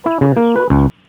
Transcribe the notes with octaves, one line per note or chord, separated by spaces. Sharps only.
E4
C#3
A#3
B4
C#2